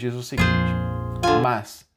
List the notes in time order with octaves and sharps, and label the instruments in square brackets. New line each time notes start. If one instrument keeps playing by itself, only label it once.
[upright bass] A#1 [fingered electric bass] F2 [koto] F4 G#4 C5
[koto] D3 G#5 [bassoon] F4